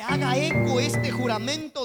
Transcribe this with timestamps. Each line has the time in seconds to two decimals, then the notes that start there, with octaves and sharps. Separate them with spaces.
0.09 C#3 F#3 C#7
0.51 A#2 G3 C7
0.94 A#2 G3 B6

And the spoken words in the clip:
haga eco este juramento